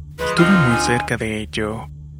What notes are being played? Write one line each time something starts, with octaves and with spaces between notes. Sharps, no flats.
F3 G#3 B4
G2 D3 A3 C4 D#4 F4 D#5 F6
G#5